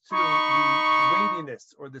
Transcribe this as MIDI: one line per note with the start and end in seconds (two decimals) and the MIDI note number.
0.12 1.41 63
0.12 1.41 83
0.12 1.41 85